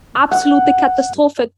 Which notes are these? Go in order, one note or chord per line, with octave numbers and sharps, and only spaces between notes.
F#5